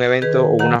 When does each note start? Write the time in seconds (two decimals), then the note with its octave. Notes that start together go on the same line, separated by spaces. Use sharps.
0.22 D#3 G#4 B4
0.59 D#3 F#5 A#5